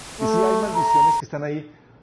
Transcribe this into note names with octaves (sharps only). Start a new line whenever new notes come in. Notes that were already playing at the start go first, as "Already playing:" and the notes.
A3
A#5